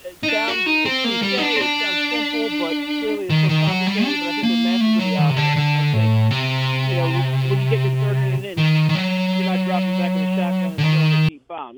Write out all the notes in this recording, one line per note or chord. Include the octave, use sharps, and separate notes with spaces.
D#4
D4
F#4
D#4
C4
A#3
G3
D#4
D4
C4
D4
D#3
D#3
F#3
G3
D4
A#3
A3
F#3
D#3
C3
D3
D3
A2
C3
D#3
D#3
F#3
D3
D#3